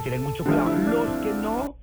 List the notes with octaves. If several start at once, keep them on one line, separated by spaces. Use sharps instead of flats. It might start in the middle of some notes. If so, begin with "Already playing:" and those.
Already playing: A4
D3 F3 A3 G4
E4
D4
C4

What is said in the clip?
tener mucho cuidado. Los que no